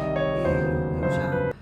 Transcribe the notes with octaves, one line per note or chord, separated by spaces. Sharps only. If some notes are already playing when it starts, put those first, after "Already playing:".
Already playing: C2 C3 D#3 D#5
C#5
E1 D#2 C#3 F#3 B3 C5
G1 F#2 C#3 F3 C5
B4